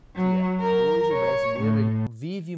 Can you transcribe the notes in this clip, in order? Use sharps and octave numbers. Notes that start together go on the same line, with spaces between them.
F#3
A#4
C#5
A2